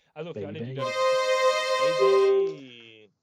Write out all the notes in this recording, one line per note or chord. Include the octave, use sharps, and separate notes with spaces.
C5 D#5
G4